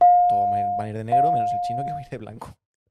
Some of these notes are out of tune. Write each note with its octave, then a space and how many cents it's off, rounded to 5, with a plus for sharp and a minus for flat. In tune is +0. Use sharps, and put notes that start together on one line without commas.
F5 +30
F5 +25